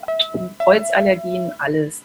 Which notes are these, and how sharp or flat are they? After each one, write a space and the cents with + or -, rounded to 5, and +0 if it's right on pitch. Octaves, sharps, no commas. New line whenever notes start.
E5 -30
E5 +25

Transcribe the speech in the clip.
Kreuzallergien, alles.